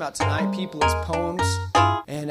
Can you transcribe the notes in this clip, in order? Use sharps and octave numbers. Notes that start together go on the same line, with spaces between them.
G2 C3 G#3 A#3
G3
E2 G#3 A#4 G#5
D4
F#2 A#4
G2 E4 F4 G#4